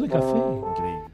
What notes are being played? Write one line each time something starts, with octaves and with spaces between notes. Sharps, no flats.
C3
A4